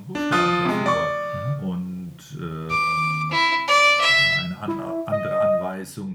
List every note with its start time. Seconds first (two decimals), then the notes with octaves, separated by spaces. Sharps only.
0.15 D4
0.31 F3 F4 D#6 F#6
0.65 C3 G#3
0.86 D5 C#6
2.70 D6
3.31 E4
3.68 D5
4.00 E5
4.68 E4
5.12 D#5